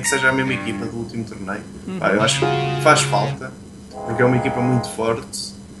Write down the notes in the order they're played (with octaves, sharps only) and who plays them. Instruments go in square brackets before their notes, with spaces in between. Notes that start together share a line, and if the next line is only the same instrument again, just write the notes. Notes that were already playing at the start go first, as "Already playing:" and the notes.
[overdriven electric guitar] A#5
G2
[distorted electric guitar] C#3
[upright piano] F4 F#4 G#4
[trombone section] E3 G#3 A#3 C4